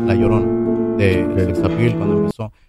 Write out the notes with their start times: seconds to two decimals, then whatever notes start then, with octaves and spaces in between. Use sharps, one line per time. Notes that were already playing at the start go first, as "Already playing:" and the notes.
Already playing: A#2
0.19 A3
0.65 A3
1.11 D4
1.57 E3
2.02 G#3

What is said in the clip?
La Llorona, de Ok. Sex Appeal, cuando empezó.